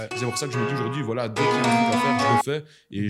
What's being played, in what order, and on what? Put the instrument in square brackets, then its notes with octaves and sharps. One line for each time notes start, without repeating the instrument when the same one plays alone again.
[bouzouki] F#4
C#3 F3 G#3
A#2 G#3 B3
A#3
B3
A#2 G#3 C#4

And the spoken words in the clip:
C'est pour ça que je me dis aujourd'hui, voilà, dès qu'il y a un truc à faire, je le fais, et mhm.